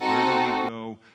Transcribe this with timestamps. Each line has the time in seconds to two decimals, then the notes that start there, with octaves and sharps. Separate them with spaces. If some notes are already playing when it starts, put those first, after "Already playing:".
Already playing: C4 D#4 F#4 A4